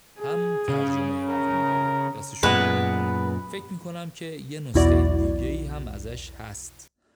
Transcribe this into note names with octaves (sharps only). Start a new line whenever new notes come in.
G#4
C#3
A#4
F#2 A#2 G#3 B3 B4
B1 E2 E4 F#4 D5